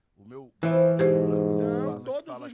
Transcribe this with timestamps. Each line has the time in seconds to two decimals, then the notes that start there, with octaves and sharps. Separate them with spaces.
0.63 E3 F3 E4
0.99 G#2 B2 G4 G#4 C5